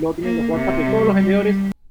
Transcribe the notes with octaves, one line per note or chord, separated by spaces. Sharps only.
A#3
C3
G3
G3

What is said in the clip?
luego tienen los WhatsApp de todos los vendedores,